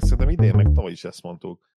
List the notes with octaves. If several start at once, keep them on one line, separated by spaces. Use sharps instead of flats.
F#1
E1
A2
G#2
D2